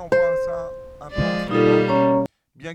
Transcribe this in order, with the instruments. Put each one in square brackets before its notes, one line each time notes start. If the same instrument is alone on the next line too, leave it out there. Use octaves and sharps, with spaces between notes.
[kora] C5
[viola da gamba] F3 G#3 D5
[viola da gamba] B2 G3 A#3 [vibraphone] D#4 F4 A4
[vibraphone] C#4 C#5 A#5